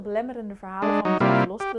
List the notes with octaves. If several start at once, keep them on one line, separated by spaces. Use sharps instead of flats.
G#3 D4
F#3 D#4
C3 G3 A#3 E4 F4
G4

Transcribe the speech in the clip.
belemmerende verhalen van mezelf los te